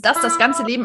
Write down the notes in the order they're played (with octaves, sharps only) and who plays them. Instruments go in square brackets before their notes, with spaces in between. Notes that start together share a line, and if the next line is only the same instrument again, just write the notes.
[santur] E4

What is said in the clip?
das das ganze Leben